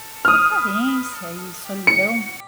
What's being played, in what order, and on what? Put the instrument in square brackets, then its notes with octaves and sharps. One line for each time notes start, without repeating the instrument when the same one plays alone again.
[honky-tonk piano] D#6 F6
C#7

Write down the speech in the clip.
Por carência e solidão,